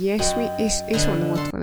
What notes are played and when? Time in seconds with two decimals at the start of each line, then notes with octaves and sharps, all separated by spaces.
0.19 F#2 F#4 D#5 G5
0.93 B2 D3
1.35 A4 C6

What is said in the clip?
ilyesmi, és, és mondom, ott van